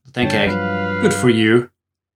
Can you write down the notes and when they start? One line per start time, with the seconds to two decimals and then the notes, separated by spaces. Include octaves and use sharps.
0.22 G2 D3 C#5 G5 A5
0.46 G2 F3 F#3 B4 F5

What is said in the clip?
Da tenker jeg 'good for you'.